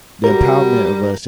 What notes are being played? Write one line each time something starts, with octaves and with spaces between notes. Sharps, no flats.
G3 F#4 A#4